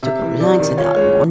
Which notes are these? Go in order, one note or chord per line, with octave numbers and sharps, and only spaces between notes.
C3 E5
E3
C3 D5
D#3
F4 C#5
G#3 C#5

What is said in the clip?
te convient, etc. Donc on